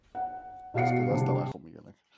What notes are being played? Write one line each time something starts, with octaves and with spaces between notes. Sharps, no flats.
F#5
B2 F#4 F5 F#5 C7 C#7
C3 G3 D4